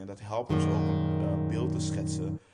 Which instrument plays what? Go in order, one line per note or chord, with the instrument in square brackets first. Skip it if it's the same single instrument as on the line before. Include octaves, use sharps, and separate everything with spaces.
[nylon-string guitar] F#2 A#2 D#3 G#3